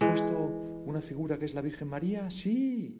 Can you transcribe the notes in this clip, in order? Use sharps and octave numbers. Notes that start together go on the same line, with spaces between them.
E3 G#3